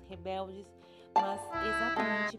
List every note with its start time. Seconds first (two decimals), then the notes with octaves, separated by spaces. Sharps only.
1.16 D5 F5 A5
1.52 E4
1.96 G#3 A3 A4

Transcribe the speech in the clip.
rebeldes, mas exatamente